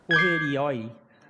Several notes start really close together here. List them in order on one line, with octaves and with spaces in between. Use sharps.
G#6 G6 D6 C7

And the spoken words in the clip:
Correria, olha aí.